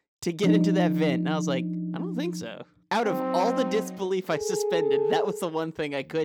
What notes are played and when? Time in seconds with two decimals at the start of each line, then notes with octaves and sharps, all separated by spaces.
0.44 F3 D4 D#4
3.04 F#3 C4 D#4
4.31 G#4 A4